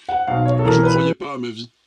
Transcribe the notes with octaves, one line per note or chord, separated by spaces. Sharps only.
F#5
B1 F5
C#5
A4
E3 A#4
B4